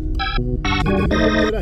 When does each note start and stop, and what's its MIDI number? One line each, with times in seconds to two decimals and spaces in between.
0.19 0.37 79
0.19 0.37 88
0.19 0.37 92
0.38 0.55 47
0.65 0.82 43
0.65 0.82 78
0.65 0.82 81
0.65 0.82 85
0.65 0.82 88
0.65 0.82 94
0.86 1.05 43
0.86 1.05 55
0.86 1.05 66
0.86 1.05 80
1.11 1.49 57
1.11 1.49 63
1.11 1.49 72
1.11 1.49 75
1.11 1.49 93
1.11 1.49 94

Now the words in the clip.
Sin tener frontera